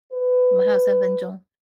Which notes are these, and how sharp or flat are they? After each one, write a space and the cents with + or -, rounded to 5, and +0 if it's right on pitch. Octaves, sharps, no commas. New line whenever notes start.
B4 +20